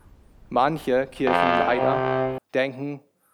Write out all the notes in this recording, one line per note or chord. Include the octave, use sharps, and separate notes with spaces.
F2
C3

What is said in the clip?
Manche Kirchen leider denken,